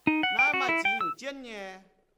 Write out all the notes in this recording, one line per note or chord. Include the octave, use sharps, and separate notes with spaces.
D#4
F#5
G5
F#4
E4
G5
E6